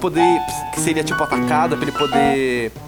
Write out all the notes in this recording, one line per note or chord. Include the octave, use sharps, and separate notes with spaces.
F#5 G#5 A5
D#3
C#6 F#6
B2 C#7
E6 F7
A#3 F5 F#5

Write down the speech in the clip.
poder. Que seria tipo atacada, pra ele poder.